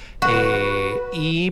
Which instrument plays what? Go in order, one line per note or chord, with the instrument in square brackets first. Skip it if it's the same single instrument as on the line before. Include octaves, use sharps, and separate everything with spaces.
[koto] F#4 [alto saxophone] B4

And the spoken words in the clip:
Eh, y